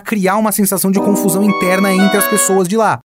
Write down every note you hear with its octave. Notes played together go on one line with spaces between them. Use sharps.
G3 B3 D#4
C#6
E5 F#5 C#6
C#5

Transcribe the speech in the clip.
criar uma sensação de confusão interna entre as pessoas de lá.